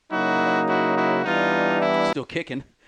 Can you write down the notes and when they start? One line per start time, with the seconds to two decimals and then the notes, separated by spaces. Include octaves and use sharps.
0.10 C#3 F#3 A#3 D#4 E4 F#4
0.67 E4 F#4
0.96 E4 F#4
1.24 E3 G3 B3 D4 D#4 F4
1.82 E4